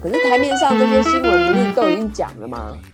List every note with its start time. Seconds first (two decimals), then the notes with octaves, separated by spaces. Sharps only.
0.14 B4
0.51 F#5
0.70 A3
1.05 E4
1.24 F4
1.53 G3
1.82 D#4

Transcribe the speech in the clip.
可是台面上这些新闻不是都已经讲了吗？